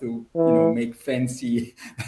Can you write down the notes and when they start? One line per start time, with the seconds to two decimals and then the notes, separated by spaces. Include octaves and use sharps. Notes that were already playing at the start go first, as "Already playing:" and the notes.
0.36 E3